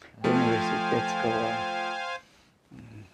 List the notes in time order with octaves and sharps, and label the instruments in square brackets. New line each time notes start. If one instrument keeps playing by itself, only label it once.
[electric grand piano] F3 A3 [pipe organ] C5 F5 G#5 [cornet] G5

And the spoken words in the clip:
университетского м,